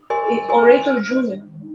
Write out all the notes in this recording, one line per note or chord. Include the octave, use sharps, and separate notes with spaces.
G4 A#4 D#5 G#5 C6
G4 A#4 D#5 G#5 C6